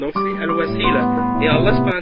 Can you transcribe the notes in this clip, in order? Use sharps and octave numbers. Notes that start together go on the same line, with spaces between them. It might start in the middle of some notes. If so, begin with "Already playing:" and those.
G3 D6
G3
G3 D6
A2
B3 C6
B3
B3
A2
C3
B3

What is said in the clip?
Donc, c'est al-wasila. Et Allah,